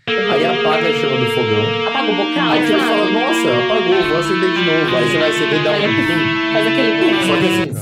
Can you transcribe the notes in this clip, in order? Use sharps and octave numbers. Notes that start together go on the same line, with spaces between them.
A#3 A4
G#4
G4
G#4
A#3 A4
D#4
D4
D#4
B3
A#3
E4
F#4
F#4
A3 F4
E4
G3 F4
G#3
A3
G#3
G#3
A3 E4
D#4
E4
G3
F#3
F3
F#3